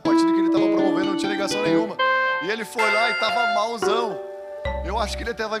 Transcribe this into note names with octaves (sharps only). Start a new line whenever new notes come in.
E4
G#3
D4
F#5
G5
B4
E3
C5
C5 E5 A5 F6 C7
F5
F#4 G4 D5
C2 C#5 A5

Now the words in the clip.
partido que ele estava promovendo não tinha ligação nenhuma. E ele foi lá e estava malzão. Eu acho que ele até vai